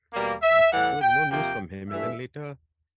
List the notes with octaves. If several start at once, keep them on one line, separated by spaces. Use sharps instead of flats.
B2 G3 A#3
E5
A2 E3 G3 F#5
G5
C3 F3 A#3 G5
G2 E3 A3 E5